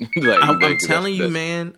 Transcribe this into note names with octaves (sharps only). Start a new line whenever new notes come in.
C#7
G#6
E6
E6
C7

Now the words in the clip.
like I'm, I'm telling that's- you, that's- man.